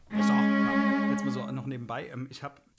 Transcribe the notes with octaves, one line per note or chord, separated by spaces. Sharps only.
G#3 C#4